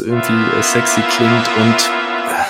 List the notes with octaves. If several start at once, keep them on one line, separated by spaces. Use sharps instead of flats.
A#3 B3 C#4 E4 F4 E5